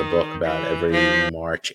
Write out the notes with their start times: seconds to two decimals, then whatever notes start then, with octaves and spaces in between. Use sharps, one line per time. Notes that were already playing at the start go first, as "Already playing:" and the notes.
Already playing: D#3
0.45 E3
0.91 F3